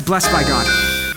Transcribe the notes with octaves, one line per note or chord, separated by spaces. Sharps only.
C2 F3 G#4 C5 D#5
F#6 G6 D7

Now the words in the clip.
blessed by God